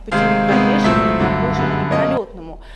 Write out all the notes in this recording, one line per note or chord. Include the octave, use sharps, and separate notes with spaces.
C3 D#3 G#3 C4 F5
C3 D#3 G#3 B3
C2 A#2 F#3 A3 C4 E5
G2 D3 F#3
F#2 D3 G3 B3
B2 F#3 A#3 C#4 D#5